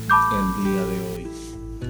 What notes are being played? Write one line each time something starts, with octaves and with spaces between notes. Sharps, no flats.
A5 B5 D6 G6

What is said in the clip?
el día de hoy.